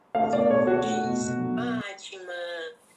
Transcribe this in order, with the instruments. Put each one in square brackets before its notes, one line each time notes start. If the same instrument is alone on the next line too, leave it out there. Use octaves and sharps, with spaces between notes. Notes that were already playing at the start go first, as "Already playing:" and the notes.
[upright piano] A3 F5
B2 D5
A3 C#5
A3 F#4
A3
B2
B2
F#3
B2